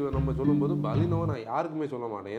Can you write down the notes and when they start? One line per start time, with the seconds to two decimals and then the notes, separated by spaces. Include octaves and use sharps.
0.12 C#2 D#3
0.44 D3 G3 D4
0.93 D1 G#2 D#3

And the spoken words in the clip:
நம்ம சொல்லும்போது பலினோவை நான் யாருக்குமே சொல்ல மாட்டேன்.